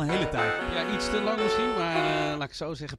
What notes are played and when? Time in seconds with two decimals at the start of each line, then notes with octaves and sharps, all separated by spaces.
0.09 B2 D3 D#3
0.37 A#2 C4 D#4 A4 F#5
0.59 C#3 F#3 B3
1.37 G2 F#3 A4
1.94 E3 F4 F#4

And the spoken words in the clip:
een hele tijd. Ja, iets te lang misschien, maar laat ik zo zeggen.